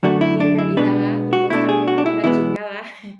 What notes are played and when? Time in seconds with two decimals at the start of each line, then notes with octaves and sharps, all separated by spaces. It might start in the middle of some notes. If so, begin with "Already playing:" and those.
0.03 F#2 D3 A3 D4 F#4
0.21 E4
0.40 D4
0.58 E4
0.77 B2 G#3 B3 D4 B4
1.33 F#4
1.50 B2 A3 D4 E4
1.69 G#4
1.88 F#4
1.98 D4
2.06 E4
2.24 E2 B2 G#3 B3 E4